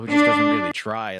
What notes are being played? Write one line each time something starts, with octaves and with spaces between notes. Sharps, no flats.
D4